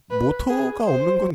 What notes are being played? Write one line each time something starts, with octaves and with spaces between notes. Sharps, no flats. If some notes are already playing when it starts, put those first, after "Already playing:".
B4
G#4
C5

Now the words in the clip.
모터가 없는 건